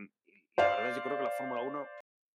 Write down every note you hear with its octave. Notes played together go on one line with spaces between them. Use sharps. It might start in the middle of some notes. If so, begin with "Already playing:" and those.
C5 D5 F5